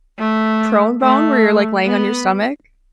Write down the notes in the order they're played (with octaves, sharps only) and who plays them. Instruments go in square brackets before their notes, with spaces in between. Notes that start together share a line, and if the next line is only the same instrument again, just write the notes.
[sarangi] A3
A3
B3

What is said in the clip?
prone bone, where you're like laying on your stomach.